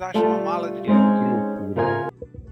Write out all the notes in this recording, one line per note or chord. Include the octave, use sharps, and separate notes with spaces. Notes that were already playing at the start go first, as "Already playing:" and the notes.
G3 A3 F4 A5
G#3 C4 C#4 D#4
C#3 F4 A#4 C#5 G#5